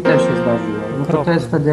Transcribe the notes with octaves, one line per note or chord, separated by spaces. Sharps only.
F3 A#3 C4 A#4 C5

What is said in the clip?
też się zdarzyło. No to, to jest wtedy